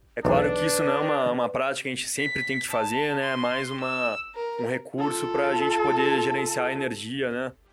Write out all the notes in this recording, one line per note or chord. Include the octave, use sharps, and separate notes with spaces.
B1 E2 D4 B4
B6
A5
C6
E6
A#4
F4 A4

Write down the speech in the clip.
É claro que isso não é uma, uma prática que a gente sempre tem que fazer, né? É mais uma, um recurso para a gente poder gerenciar a energia, né?